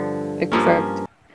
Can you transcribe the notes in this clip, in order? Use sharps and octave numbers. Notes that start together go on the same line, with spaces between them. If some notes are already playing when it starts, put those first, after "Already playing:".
Already playing: G2 D3 F3
G2 F3 A#3 C#4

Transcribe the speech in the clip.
Exacto.